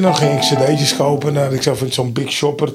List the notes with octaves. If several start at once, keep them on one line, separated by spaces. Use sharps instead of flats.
D#3 F#5 A5
A3 E5 G5
C4 F#5 A5
D#3 E5 G5
A3
C4
A2
F#3